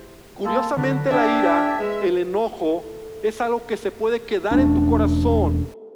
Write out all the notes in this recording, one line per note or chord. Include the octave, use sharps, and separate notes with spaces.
G#3 A#3 A4
D3 F#3 B4
D4 G4 A4 E5 G#5
G#3
E1 A3 C#4 D4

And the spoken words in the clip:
curiosamente la ira, el enojo, es algo que se puede quedar en tu corazón